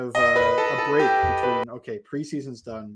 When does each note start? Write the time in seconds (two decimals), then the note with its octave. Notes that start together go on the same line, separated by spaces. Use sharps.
0.15 D#5
0.36 B4
0.58 A4
0.78 A4
0.99 G4
1.43 B4